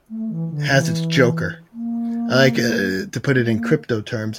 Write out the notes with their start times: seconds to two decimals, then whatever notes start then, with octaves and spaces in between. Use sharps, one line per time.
0.10 A3
0.30 E3
0.50 D3
0.71 E3
1.73 A#3
3.36 A3
3.56 A#3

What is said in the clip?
has its Joker. I like uh, to put it in crypto terms.